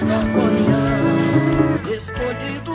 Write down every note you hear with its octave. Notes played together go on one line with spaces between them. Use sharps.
A2 D4
F3 G#3 D4
C#3 C#4
E3 G3
C#3 D#4
E4
C#4 D#4